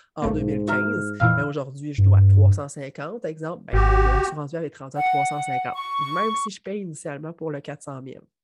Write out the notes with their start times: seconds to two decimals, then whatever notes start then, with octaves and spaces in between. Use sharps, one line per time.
0.22 B1 G#2 A3 A#3
0.68 F#4 G#4 E5 A#5 F6
1.20 F2 A#2 E3 F5 B5 E6 F6
1.98 G2
3.73 G#1 F#4 G4
4.94 F#5
5.73 C#6